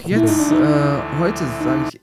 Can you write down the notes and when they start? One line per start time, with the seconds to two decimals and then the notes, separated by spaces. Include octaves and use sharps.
0.15 D2 C3 E3 A3 E4
0.28 D#4
0.39 D4
0.51 D#4
1.61 D#4